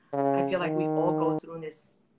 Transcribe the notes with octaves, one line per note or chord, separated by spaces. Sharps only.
C#3
D#3